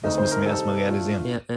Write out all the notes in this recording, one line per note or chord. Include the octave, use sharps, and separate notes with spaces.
D2 D3 A3 C4 D#4 D#5
C5
A#4
C3 G3 C4 D#4 A4
A2 A3 D4 F4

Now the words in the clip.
Das müssen wir erstmal realisieren. Ja, ja.